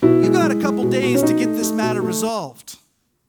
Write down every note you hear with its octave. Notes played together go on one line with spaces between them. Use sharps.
B2 E4
G#3
G#3
G#3
B2
B2
C#4
B2 D#4
A3
A3
B2
A3